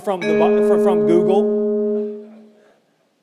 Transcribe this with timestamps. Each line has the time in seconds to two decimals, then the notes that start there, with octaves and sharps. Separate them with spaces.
0.22 A3 G#4 D#5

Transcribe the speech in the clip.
from, the, from Google.